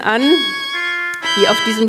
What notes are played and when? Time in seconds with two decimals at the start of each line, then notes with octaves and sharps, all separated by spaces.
0.19 C#6 G#6
0.74 F4
1.22 E4 B5 G6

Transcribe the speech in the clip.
an wie auf diesem